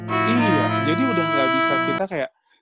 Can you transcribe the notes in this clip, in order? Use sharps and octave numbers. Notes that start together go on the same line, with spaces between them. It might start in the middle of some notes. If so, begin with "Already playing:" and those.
Already playing: A2 F3
E4 F#4
D#4 F4
E4
B2 F#3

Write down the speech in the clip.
Iya, jadi udah nggak bisa kita kayak